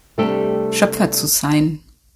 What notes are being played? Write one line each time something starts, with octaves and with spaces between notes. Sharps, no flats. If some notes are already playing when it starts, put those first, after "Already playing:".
C3 G3 A3 D4 G4 A4